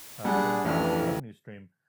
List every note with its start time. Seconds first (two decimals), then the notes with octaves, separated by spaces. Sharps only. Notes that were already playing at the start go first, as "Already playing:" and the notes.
0.25 G3 D4 G#4 F#5
0.65 A1 F2 E3 D4 F6